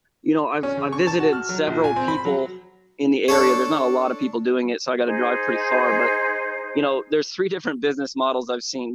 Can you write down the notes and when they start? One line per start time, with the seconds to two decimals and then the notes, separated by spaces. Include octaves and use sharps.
0.63 C#4
0.77 C#3
0.93 C#6
1.07 A5
1.20 F#4
1.33 F6
1.49 F#3
1.67 A#1
1.84 G#5
1.96 C4
2.08 B5
2.25 F#3
3.28 D4 A4 C#5
5.05 D#4 G#4 C5